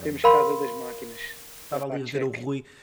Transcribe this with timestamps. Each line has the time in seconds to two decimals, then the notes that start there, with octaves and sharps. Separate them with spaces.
0.24 A#4 F5 B5 C6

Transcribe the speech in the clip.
Já temos Casa das Máquinas. Estava ali a ver o Rui,